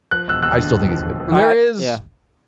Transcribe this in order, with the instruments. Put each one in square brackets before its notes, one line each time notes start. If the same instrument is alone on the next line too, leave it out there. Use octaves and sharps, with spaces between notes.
[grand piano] F3 F#6
E1 E6 F#6
D#2 E6 F#6
D3
D#2
F3
D#2
F3